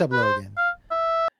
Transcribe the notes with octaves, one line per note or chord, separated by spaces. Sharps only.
B4
C5
F5
E5